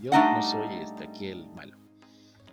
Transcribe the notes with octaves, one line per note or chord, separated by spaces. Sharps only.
G3 A3 D4 D#4 D#5 F#5